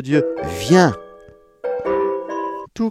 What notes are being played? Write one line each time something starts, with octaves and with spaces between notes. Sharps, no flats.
E4 B4
G#4 C#5 G5 A#5
D5 D6
B4 C#5 G5 A#5
E4 G4 C5 B5 D6
E4 D5 B5 C6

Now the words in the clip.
Dieu. Viens. Tout